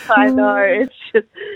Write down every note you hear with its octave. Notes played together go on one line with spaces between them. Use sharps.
C4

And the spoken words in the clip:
I know. It's just,